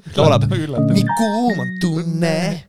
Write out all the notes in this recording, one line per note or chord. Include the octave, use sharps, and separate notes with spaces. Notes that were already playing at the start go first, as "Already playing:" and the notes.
A2 C#3 G3
A#2 D3 A3 C#4 D#5
G#5 A#5 G6 A6
F#3 A#6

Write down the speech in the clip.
laulab nii. kuum on tunne,